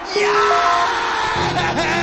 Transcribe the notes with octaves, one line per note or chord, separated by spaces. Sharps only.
G#4
E6
F5
C6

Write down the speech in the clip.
Yes!